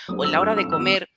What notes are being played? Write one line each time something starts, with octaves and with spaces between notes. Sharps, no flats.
F#3 A3 D4 G4 C5 D#6
E6
E6
E6
D#3 G3 B3 E6